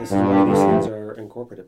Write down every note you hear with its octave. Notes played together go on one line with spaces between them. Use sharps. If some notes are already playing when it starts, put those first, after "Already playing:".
G2 A#2
G3 D4 G4
G2 D3
F3 A3